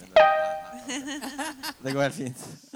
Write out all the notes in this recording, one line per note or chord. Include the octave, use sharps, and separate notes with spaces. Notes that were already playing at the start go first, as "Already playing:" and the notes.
D#5 G5